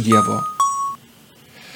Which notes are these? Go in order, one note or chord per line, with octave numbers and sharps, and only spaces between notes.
D#6
C#6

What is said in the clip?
Dievu.